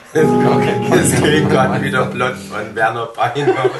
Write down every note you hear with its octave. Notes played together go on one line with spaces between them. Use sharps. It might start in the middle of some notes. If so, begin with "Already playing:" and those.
B2 F#3 G#4
A#2 G3
F#2 D3 F#3
G2 D#3 G3 A4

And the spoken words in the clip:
Es meinen gerade wieder Plot von Werner Beiner.